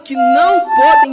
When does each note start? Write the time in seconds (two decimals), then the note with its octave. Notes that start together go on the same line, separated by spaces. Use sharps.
0.17 F5
0.67 A5